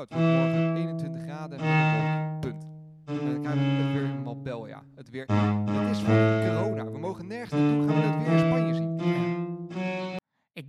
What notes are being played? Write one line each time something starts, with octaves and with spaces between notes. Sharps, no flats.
E3
D#3
D3
C#3
G#2
G#2
A2
D3
D#3
E3
F3
F#3